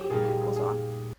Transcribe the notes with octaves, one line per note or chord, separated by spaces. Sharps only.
G4
A#2 G3 A#3 D#4 G#4
G4
G#4
G#4